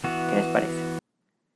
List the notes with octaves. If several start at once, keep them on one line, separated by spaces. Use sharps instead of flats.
E3 B3 F#4